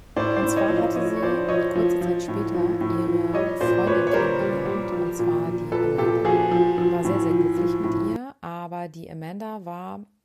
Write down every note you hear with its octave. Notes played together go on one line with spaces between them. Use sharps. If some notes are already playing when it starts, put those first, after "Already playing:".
A2 C5 D5
C5 D5
A2
C#5 D#5
F3
D#5 F5
F3 C#5 D#5
C#5
F3 C5 D5
F3 C#5 D#5
F3
F3
A2
F3
A2
F3
G3 C#5 D#5
A#2 C5 D5
A#2 B4 C#5
C#5
G3 A#4 C5
G3
G3
F3
A#2
F3
A#2 A4 B4
A#2 G4 A4
F3 F#4 G#4
F3
F3
A2
F3
F3
A2